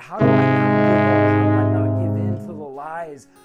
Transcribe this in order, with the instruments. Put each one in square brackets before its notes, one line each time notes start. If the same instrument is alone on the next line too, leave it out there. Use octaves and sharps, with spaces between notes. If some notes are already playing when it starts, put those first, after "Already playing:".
[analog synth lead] G#2 [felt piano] C3 [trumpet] G#3 [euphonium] D#4